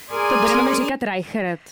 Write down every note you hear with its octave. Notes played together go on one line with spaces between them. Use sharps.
G#4 A#4 D5 G#5 C6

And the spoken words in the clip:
to budeme mu příjmení- říkat Reichert.